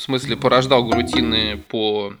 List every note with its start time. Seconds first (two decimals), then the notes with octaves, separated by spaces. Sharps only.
0.23 C2 C#3
0.92 A1 F2 B3 C4 E4 F#4 F5
1.13 D#2 D#4 F#4